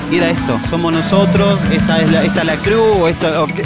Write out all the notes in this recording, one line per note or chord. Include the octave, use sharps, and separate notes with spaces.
D4
A#3
C4
A#3
G3
F3
D3
D3
G3
A3
G3